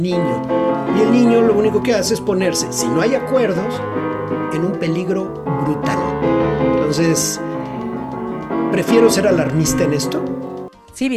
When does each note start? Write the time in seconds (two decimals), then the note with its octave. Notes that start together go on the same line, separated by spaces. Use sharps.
0.11 F3 A3 C4 E4
0.29 C3
0.49 F3 A3 C4 E4
0.69 C#3
0.86 F#3 A#3 C#4 F4
1.06 C#3
1.25 F#3 A#3 C#4 F4
1.44 E2
1.64 B2 G3
1.82 E2
2.01 B2
2.06 G3
2.20 B2
2.40 G#3 B3 E4
2.59 B2
2.78 G#3 B3 E4
2.97 D#3
3.15 G#3
3.20 B3
3.35 D#3
3.54 G#3 B3
3.73 G#2
3.92 D#3 G3 B3 D#4
4.11 G#2
4.30 D#3 G3 B3 D#4
4.50 F#3
4.69 B3 E4 G4
4.87 F#3
5.06 B3 E4 G4
5.25 D2
5.45 D3 F3 G#3 C#4
5.65 D2
5.82 D3 F3 G#3 C#4
6.01 D2
6.21 C3 E3 G#3 C4
6.40 D2
6.59 C3 E3 G#3 C4
6.79 D#3
6.97 G#3 C4 E4
7.17 D#3
7.36 G#3 C4 E4
7.55 C2
7.73 A#2 F#3 A3
7.93 C2
8.11 A#2 F#3 A3
8.32 D#3
8.50 G3 A#3 C#4 E4
8.69 D#3
8.88 G3 A#3 C#4 E4
9.08 E2
9.27 C3 D#3
9.46 E2
9.64 C3 D#3
9.84 F2
10.02 C#3 F#3 B3
10.21 F2
10.41 C#3 F#3 B3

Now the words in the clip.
niño. Y el niño lo único que hace es ponerse, si no hay acuerdos, en un peligro brutal. Entonces, prefiero ser alarmista en esto sí,